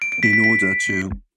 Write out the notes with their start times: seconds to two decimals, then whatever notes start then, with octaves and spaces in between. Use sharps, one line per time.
0.02 D7
0.12 D7
0.23 B6
0.33 B6
0.44 B6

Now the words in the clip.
in order to